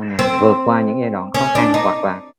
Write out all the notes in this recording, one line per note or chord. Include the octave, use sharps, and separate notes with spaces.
C4
C#4
D4
D#4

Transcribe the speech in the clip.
mình vượt qua những giai đoạn khó khăn hoặc là